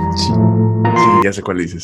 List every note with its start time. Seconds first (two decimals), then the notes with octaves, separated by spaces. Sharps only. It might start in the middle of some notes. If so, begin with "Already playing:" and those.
Already playing: F2 E3 G3 A#5
0.30 A2 F3 A3
0.85 E3 A#3 F4 A#5
0.96 C6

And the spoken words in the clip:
Sí. Sí, ya sé cuál dices.